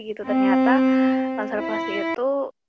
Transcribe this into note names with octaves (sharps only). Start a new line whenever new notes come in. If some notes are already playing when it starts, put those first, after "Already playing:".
C4
E4